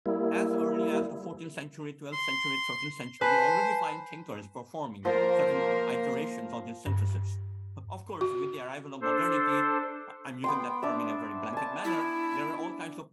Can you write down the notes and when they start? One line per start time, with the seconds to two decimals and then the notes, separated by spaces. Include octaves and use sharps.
0.06 G3 A#3 E4
2.12 C6
3.21 B4 C5 G#5 A5
5.05 F3 A#3 A#4 C5
6.86 G2
8.21 F#4
9.02 D4 A4 C5
10.44 B3 G5 C6
10.82 D4 D5 E5
11.53 G#5 A5
11.84 E4